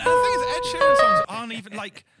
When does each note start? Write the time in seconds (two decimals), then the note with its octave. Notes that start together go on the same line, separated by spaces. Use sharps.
0.06 B4
0.81 C#5
0.99 D#5